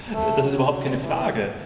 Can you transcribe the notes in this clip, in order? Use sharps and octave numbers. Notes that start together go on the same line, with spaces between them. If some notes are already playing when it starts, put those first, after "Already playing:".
A3
F#3
E3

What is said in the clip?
Das ist überhaupt keine Frage.